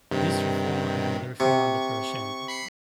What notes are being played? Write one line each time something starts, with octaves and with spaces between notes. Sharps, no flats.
G2 C3 D#3
C3 C#6
B5 C7 C#7